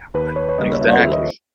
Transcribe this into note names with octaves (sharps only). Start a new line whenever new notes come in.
D#2 B4
C#5
C#5
C#3 G3 A#3 D#5
E5
D#2 E5
D#5